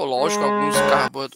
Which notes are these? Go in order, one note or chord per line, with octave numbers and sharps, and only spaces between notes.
G#3
D2 C#5 F#6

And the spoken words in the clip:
lógico, alguns carbo,